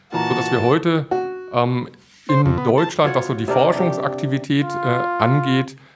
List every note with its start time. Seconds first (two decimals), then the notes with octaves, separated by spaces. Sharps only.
0.12 A#2 E3 F#4 A5 A#5
1.11 F#4
2.29 C5
2.46 F2
2.58 B3
2.78 A5
3.04 F4 F#4 C#5 F#5
3.48 C3 D4 A#4 D5
3.79 G4
4.61 F4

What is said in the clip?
sodass wir heute ähm, in Deutschland, was so die Forschungsaktivität angeht,